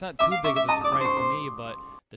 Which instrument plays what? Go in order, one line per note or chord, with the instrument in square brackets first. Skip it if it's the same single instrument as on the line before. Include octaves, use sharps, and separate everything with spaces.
[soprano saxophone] E5 [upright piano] D6
[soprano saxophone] F5
[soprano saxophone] E5 [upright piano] C#6
[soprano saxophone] E5
[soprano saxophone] D#5 [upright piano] A5
[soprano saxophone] D5 [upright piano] D#6
[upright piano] D6
[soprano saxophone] C5 [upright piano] C#6
[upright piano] C6